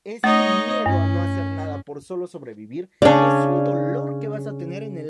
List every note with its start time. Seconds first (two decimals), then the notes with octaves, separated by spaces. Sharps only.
0.24 A3 D#4 C#5 D#5
0.86 G2 C#4
3.02 C#3 C#4 D4 D5